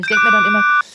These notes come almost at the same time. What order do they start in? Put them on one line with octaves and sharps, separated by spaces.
G6 D7 F#6 D6